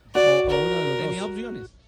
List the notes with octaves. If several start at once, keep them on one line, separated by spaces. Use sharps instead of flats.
F#4 D5
A#4